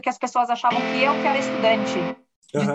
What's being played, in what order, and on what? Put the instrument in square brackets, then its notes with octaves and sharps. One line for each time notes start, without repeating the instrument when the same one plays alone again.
[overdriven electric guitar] A3 C4